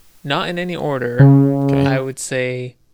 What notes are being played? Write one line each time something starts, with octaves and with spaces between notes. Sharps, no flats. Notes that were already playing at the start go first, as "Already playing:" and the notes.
C#3